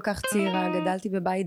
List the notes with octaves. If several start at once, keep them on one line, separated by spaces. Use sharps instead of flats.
C5
G#3
E4
A#4
D#4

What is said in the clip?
כך צעירה, גדלתי בבית